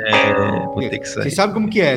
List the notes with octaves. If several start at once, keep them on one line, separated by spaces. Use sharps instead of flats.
C#4 G#4 B4 D5 G5 A#5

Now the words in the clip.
É, vou ter que Vocês sair. sabem como que é?